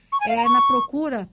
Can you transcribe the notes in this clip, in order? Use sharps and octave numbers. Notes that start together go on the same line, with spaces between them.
C#6
G#5
F5
A#5
C#6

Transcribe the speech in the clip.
é, na procura